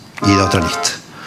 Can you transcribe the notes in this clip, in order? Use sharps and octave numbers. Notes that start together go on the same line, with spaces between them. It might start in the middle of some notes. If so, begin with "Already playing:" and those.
G#3 F4 G#4
G5
G#3 C#4
A4 F5